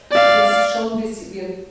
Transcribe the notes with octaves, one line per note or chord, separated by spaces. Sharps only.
D5 F5